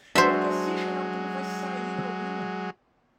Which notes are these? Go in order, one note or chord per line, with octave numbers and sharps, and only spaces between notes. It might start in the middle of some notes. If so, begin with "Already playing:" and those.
F#3 G#3 D4 F#4 C5 E5 A5